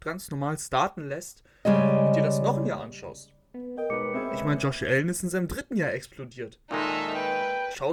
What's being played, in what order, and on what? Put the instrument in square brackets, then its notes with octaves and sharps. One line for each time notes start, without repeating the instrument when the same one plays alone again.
[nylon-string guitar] C#3 G3 G#3 D#5
[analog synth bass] B3
[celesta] A#4 D#5 [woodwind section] G5
[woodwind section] D#2 [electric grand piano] B2 D#4 B4 [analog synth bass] G#3 [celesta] D6 C#7
[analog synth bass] B2 [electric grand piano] C4 C#4 G#4 [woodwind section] B4 E5
[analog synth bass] G#3
C#3
[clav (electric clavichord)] A#2 D#3 G#3 [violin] D#4 E5 [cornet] A4
[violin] B4 [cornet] G5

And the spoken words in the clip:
ganz normal starten lässt und dir das noch ein Jahr anschaust. Ich meine, Josh Allen ist in seinem dritten Jahr explodiert. Schau